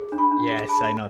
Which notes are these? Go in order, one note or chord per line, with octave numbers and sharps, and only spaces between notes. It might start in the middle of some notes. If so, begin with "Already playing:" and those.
Already playing: G#4
D4
B5 C#6
D4
G#4
G#4 A5 B5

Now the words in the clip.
Yes, I know.